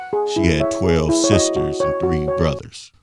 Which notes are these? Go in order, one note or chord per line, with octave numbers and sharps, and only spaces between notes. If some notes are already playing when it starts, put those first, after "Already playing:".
Already playing: F#5
G#4
E4
C#5 E5
G#4
E4
C#5
F#4 D#5
F#4
C#5
F#4
C#5